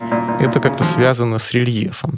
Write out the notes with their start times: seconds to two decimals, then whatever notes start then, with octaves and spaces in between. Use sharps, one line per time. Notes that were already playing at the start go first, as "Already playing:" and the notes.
Already playing: A#2
0.12 A#2
0.28 A#2
0.47 A#2
0.64 C#3
0.82 F3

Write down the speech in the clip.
это как-то связано с рельефом.